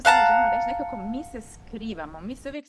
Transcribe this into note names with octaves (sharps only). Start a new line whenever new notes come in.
F5 F#5 A5 A#5